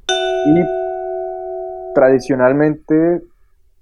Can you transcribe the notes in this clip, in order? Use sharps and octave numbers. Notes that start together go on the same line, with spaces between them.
F#4 E5 F#5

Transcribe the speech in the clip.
Y tradicionalmente